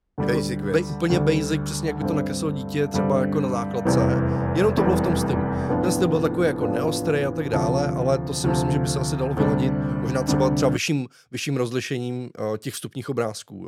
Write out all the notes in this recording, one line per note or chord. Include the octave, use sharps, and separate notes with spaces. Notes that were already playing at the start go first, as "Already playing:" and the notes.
D2 D3 G3
D2 D3 G3
G2 D3 G3 C4
G2 D3 G3 C4
F1 E2 C3 E3 G3
F1 E2 C3 E3 G3
A2 F3 B3 D4 F4
A2 F3 B3 D4 F4
D2 C3 F3
D2 C3 F3
D2 C3 G3 D4
D2 C3 G3 D4